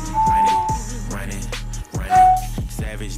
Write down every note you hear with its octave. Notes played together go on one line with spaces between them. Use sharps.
A5
F#5